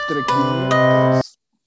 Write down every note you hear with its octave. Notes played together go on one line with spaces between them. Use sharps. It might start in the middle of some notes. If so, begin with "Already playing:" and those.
Already playing: D5
C3 B4
D#5